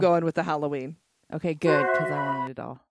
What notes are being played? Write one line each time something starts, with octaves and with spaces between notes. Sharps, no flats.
F#4 C5
E5
B5